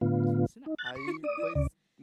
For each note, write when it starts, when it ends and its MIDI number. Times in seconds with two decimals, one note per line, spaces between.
0.01 0.46 45
0.01 0.46 50
0.01 0.46 59
0.01 0.46 65
0.66 0.74 63
0.79 0.91 90
0.79 0.91 93
0.95 1.17 85
1.24 1.53 74
1.24 1.53 87
1.55 1.67 38
1.55 1.67 49
1.55 1.67 74